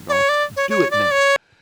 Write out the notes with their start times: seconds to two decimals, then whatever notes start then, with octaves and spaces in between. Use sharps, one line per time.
0.09 D5
0.12 C#5
0.29 D5
0.56 C#5
0.70 C#5
0.91 D5
1.11 C#5